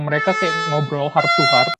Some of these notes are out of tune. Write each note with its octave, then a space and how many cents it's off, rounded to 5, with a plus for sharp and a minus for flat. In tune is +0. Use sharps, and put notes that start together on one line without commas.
A4 -20
F5 -35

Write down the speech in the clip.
mereka kayak ngobrol heart to heart